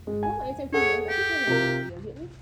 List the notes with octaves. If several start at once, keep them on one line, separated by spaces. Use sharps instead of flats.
G#3
G#5
G#4 A4 C#5 F#5
G4
C3 F4 A#4